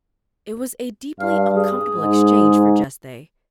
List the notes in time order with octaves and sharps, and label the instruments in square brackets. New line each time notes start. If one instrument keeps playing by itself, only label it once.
[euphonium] G2 [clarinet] F5
[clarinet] G#4
[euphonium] G#2